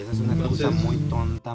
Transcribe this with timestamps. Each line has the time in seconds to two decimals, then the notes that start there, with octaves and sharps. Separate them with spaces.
0.12 A2
0.31 G1 E3
0.50 G2 D3
0.60 D#3
0.69 G1 E3
0.90 G2 D3
1.09 E1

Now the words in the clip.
esa es una Entonces- excusa muy tonta,